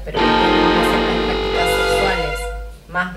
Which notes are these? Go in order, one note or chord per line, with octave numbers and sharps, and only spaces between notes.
F3 A#3 D#4 G4 A4
B4 F5